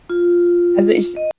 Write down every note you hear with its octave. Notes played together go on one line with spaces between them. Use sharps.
F4
D#5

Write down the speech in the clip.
Also ich